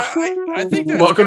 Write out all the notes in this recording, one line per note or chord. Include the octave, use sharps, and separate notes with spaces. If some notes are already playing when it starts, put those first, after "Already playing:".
E4
F#4
F#4
E4
F#3
D#3
D#3
E3